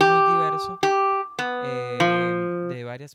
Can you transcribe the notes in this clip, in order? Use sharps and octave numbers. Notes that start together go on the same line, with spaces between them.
G4
G4
B3
F3